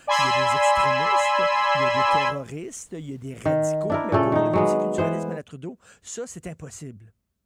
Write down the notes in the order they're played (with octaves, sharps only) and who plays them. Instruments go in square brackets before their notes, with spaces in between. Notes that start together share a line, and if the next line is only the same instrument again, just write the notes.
[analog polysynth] D5 G#5 B5 C6 E6
[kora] D#3
D4 E4 A#4
A#2 C#3 A3 A4
D#3 D#4
F#3 G#3 B3
E3 B3 C5